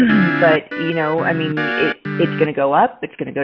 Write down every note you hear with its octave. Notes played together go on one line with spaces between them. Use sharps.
D3 C4 D4 E4 F4 G#5
D4 B4
B4
C#3 F#3
A#3 F#4 D5 F5 G#5
D3 G3